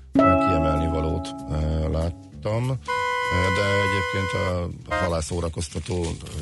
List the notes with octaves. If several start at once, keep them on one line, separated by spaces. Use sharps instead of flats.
C#4 E5
B4 B5 C6
D#4 C5 D#5 F5 C6